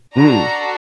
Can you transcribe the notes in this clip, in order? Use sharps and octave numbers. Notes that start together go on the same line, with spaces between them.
D4 F#4 A4 A#5